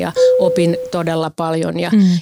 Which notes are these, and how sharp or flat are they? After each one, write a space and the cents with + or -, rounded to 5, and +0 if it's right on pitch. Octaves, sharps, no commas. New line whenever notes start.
B4 +45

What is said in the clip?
ja opin todella paljon ja mm.